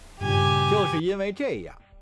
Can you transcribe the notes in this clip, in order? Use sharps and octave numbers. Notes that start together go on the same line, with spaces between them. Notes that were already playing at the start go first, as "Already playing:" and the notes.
G2 A#2 C#3 G4 G#5